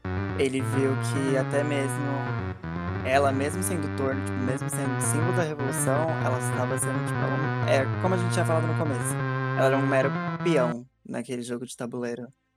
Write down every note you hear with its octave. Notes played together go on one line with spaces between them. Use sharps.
F#2
G2
F#2
A2
B2
A#2
D#3
D3
C#3
B2
A#2
F#2
E2
F2
F#2
G2
F#2
F#2
G#2
G2
F#2
G2
G2
C#3
C#3
C#3
B2
A#2
B2
B2
D#3
D3
C3
B2
B2
A#2
B2
A#2
B2
C3
C3
C#3
C3
B2
C3
B2
A#2
A2
G#2
A#2
A#2
B2
C3
C#3
C3
E3
F3
E3
E3